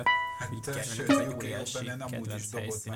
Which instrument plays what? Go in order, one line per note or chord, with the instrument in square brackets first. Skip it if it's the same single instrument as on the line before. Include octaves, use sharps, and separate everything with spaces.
[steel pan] B5
[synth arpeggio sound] C#4 D5 D#5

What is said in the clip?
Hát, sőt, a UK Open-en amúgy is dobott helyszíne.